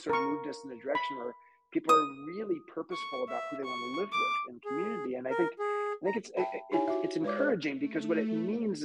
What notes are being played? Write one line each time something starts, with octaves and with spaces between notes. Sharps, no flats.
A#4 C#6
B5
D#6
C#6
E5
C#6
D6
G#4
A#4
G#4
A#5
E5 G5 A5 B5
D#4 E4 G4 C#5 E5 G#5
F#4 E5
G#3 B4 C#5 D5 D6
G#4 C5
A3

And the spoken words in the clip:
sort of moved us in a direction where people are really purposeful about who they want to live with in community. And I think, I think it's it's it's encouraging because what it means